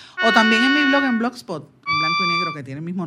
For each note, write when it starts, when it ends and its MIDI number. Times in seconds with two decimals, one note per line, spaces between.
0.19 1.33 66
1.88 2.52 86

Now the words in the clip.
o también en mi blog en Blogspot, en blanco y negro, que tiene el mismo